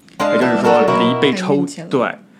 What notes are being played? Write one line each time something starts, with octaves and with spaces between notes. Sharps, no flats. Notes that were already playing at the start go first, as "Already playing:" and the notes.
G#3 D4 G#4 F5
E3 B3 D4 E5
D4 F#4 A4 A#4
B2 E4 F#4 A#4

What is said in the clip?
也就是说离被抽对。